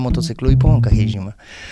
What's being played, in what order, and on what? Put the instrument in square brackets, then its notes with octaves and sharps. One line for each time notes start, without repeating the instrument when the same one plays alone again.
[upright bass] E3
C3
A#2
A2